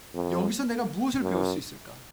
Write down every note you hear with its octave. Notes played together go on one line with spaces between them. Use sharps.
F2
F#2